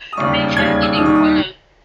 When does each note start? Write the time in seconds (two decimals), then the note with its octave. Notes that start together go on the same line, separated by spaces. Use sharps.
0.13 D#6
0.17 E1 D#2 C#3 G3 C#6
0.57 E1 D#2 C#3 G3 G#6
0.83 E6
0.96 D#2 D#3 G3 D#6
1.05 C#6
1.15 D#6